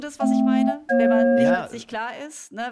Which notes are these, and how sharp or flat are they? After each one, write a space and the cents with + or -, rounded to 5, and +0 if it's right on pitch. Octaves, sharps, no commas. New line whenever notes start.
A3 +5 C4 +0
A#3 +40 C#5 -45